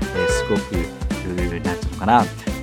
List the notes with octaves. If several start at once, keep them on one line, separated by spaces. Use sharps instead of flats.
B4